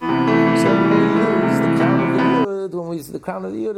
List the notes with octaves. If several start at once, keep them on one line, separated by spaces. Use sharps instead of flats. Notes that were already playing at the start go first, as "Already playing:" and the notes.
Already playing: E3 B3
C3
E3 A3
E3
E3 G3
E3
G#3
E3
A3
E3
C3
E3
C3
C3
C3 B3